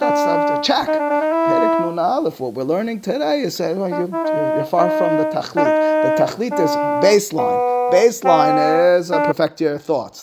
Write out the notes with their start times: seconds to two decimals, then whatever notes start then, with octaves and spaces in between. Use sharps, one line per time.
0.02 D4
0.87 D#4
0.99 D4
1.10 D4
1.21 D#4
1.32 E4
3.92 D4
4.13 E4
4.24 D#4
4.78 D#4
5.57 D4
5.65 D#4
6.52 D4
7.38 B3
8.25 C4
9.12 D4